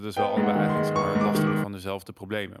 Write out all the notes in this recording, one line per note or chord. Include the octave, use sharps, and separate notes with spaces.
B3 G5
G#2
F#5
D#3
C6
G#3
B3 C#6
G#2
D6
D#3
D6